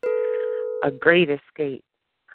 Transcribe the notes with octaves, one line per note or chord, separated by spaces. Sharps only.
A4 B4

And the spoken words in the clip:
A great escape.